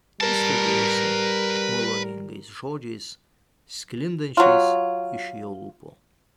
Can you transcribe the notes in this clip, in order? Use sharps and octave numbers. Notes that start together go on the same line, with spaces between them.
G3 A#4 B4 A5
F#3 F4